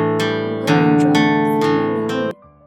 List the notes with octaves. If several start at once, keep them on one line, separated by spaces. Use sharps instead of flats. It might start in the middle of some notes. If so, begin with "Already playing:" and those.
Already playing: A2 E3 A3 D4
G3
E2 D3
A3
A2 E3
C4